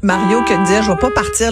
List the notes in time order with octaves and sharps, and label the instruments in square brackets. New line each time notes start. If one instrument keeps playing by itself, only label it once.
[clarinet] E4 [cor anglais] G4
[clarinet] G#4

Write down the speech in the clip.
Mario, que de dire je vais pas partir